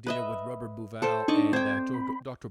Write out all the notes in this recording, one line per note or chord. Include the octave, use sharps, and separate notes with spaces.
B4 D#5 E5
A4 C5 G5
D4 D#4 D5 D#5 C#6
C4 C5 G5 G#6
B5